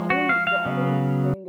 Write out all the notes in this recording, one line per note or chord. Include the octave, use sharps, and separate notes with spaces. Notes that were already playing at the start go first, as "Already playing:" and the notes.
Already playing: F3 G#3
F#4
F5
F5
C#3 F#3 B3